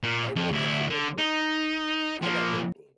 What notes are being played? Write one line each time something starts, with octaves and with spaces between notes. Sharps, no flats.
A#2
F2
D2 E4
D3
D#4
F3 A#3